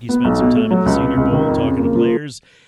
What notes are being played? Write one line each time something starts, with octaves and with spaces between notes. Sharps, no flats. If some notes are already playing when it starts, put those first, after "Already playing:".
B3
B1
B2
A3
F#3
C#2
C3
C#2
D#3
F2
C#3
A#3
F3